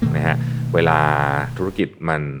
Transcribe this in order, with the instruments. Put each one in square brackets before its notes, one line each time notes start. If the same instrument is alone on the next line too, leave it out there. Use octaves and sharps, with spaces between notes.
[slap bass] B2 D#3 A3 A#3